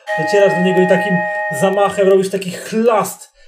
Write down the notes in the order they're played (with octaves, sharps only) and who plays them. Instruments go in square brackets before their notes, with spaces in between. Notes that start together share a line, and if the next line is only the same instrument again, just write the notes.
[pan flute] D#5 [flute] G#5